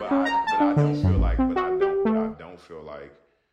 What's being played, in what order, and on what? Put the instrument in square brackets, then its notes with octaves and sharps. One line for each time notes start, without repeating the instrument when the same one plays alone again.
[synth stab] C#4
A#5
A5
D4
D3
F#2
A1
C4
F#4
G4
A3